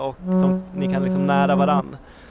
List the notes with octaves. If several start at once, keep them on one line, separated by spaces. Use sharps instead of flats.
F#3
F#3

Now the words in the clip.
och som ni kan liksom nära varann.